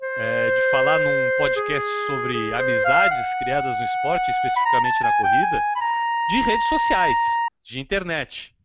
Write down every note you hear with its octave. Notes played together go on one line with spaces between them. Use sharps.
C5
G#4
G#4
C5
F5
F#5
B5
A#5
A5
G#5
G5
G#5
B5
A#5